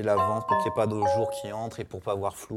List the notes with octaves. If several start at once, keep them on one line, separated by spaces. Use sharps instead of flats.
B4 E5 F#5 C6
D#5 A#5 C6
C#5 G#5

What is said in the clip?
l'avant pour qu'il n'y ait pas de jour qui entre et pour pas avoir flou